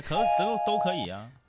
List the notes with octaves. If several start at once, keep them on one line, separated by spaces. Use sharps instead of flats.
D#5 F5 G#5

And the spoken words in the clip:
可都都可以啊